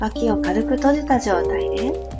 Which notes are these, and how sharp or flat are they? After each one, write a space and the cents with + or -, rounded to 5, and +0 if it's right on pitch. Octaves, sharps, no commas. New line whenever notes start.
D4 +0 D5 +0
G4 +0 A#4 +20 C#5 +0